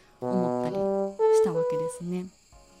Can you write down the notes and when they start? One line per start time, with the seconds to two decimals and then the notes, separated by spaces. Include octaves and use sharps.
0.22 B2
0.72 G3
1.20 A4
1.55 B4